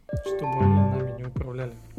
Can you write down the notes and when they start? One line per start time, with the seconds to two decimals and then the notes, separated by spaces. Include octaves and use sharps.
0.09 D5
0.26 G4
0.44 A5
0.60 G2 G4
0.77 D5
0.95 G4